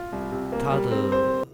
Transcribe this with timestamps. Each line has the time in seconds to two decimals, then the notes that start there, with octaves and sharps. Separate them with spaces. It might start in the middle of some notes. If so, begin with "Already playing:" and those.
Already playing: F4
0.12 C2
0.32 C3
0.52 A#3
0.71 G3
0.91 C4
1.12 C5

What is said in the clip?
它的